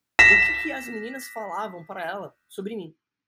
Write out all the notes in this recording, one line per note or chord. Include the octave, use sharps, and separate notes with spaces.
A#6 B6 E7